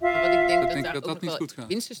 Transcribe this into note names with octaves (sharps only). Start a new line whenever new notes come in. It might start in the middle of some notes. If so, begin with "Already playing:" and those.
F4 E5 F5